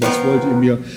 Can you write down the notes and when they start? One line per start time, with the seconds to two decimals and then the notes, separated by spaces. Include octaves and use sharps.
0.02 D#3 F3 B3 A#4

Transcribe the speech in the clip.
Was wollt ihr mir